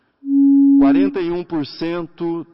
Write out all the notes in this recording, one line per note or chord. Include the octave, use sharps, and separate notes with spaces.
C#4